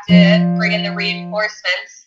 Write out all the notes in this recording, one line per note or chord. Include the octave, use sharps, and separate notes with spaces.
F3 D5